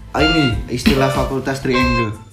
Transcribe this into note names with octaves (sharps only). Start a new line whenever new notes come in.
F5
D5
C5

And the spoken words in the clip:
ah, ini istilah fakultas triangle.